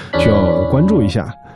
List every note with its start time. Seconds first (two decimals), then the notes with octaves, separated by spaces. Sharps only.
0.13 E2 C#4 D4 B5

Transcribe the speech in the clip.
需要关注一下。